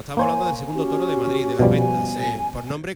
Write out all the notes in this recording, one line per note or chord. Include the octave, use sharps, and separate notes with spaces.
A#3 C5 C#5 G#5
C#4 F#4 G4
B2 F3 G3
G#5